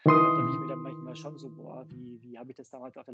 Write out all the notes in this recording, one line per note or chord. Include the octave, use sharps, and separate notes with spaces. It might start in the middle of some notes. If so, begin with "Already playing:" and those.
D#3 E3 C6 D#6